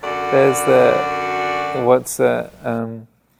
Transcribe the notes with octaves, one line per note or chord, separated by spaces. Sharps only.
F#2 D3 F#4 A4 D5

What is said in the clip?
there's the what's uh, um,